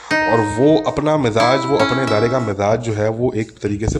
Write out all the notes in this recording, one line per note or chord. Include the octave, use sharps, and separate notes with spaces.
D#4
E4
C#4
E5